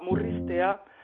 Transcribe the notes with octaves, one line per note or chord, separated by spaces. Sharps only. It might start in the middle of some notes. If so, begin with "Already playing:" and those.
F2